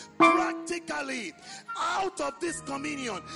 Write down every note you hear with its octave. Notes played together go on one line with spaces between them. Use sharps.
E4 F#5 C6 D6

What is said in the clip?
practically. Out of this communion